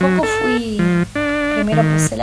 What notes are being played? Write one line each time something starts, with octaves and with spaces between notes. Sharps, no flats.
F#3
A4
F3
D4
D#3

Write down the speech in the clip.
poco fui primero puse el